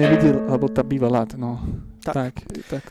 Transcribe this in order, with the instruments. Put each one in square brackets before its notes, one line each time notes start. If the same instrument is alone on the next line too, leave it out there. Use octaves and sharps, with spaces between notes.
[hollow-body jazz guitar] A3 A4 C#5 D#5